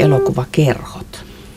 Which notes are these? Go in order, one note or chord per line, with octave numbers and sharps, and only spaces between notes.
G4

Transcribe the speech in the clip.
elokuvakerhot.